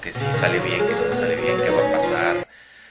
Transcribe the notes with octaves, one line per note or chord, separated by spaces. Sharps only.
B2
C#3
D#3
F3
F#3
F#3
G#3
A#3
B3
B3
B3
F#3
F#3
B3
D#4
C#4
F3
F3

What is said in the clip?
que si sale bien, que si no sale bien, qué va a pasar.